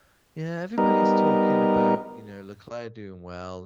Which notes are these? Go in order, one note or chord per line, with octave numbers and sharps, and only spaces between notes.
G3 B3 D#4 A#4